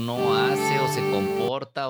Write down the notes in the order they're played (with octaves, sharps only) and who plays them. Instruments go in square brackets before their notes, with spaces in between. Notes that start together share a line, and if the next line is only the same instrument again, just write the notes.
[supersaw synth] G2 D3 A3 [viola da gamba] G4
[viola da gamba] A4
G4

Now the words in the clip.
no hace o se comporta